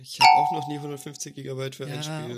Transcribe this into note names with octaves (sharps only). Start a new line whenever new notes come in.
F#5 G5 A5 A#5